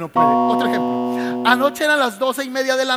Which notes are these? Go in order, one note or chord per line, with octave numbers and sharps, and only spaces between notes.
B2 F5 A#5 C#6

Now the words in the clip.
no puede. Otro ejemplo. Anoche eran las doce y media de la